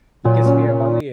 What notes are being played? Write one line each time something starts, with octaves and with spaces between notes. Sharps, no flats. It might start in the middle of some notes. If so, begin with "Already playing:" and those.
A#2 F#3
C#4
C#4